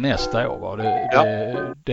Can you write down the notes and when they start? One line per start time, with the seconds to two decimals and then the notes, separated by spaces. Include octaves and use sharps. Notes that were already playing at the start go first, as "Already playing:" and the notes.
0.17 D#4 F#4 B4 G5
0.80 G5
0.85 F#5
0.97 F5
1.09 E5
1.20 D#5
1.54 C#4 F#4 A4 C#5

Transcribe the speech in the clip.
nästa år. Va? Det, ja. det, det,